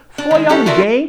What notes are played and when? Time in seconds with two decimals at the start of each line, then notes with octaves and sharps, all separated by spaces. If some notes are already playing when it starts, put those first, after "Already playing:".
0.18 D4
0.31 D#3 G#3
0.49 F#3 C#4 G4 A4
0.66 F4 F#4 A4 A#4 D5 E5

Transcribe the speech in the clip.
foi alguém